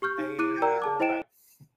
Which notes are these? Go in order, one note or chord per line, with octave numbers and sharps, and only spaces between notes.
G4 C#6 F6 G6
D#4
E4 D6 F#6 D#7
A#4 D5 G5 A#5 E6
G#4 A5 D6
E4 C5 D#5 G5 D7 E7